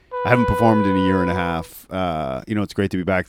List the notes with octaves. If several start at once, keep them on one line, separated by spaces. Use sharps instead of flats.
B4